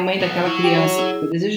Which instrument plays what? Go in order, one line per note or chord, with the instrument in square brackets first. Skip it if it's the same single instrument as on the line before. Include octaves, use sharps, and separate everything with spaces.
[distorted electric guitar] B1 B3
[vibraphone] E4 [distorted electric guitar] F#4 C#5
[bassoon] G4
F#3
[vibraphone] E4 G#4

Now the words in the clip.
e mãe daquela criança, porque o desejo